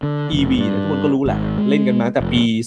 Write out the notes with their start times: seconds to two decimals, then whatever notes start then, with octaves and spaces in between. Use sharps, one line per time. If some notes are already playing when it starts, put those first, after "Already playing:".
0.03 D3
0.32 F1
0.58 G2
1.26 G#1
1.58 G#3
2.21 F1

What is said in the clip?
EV เนี่ยทุกคนก็รู้แหละ เล่นกันมาตั้งแต่ปี